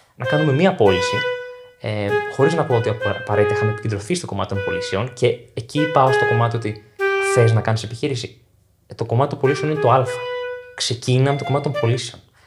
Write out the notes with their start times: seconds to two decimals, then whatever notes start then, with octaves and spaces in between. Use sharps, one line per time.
0.24 C5
0.86 B4
2.08 G#4
2.39 G#4
2.70 B4
3.00 C5
3.31 G#4
4.54 B4
5.76 B4
6.07 G#4
6.99 G4
9.44 G4
9.75 G#4
10.05 B4
11.28 F5
11.44 F5
11.74 D5